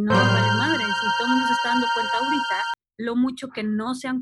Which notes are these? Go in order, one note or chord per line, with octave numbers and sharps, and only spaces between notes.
A2 F#3 G3 C5 A#5 F6 G6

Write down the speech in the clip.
no, vales madres. Y todo el mundo se está dando cuenta ahorita lo mucho que no se han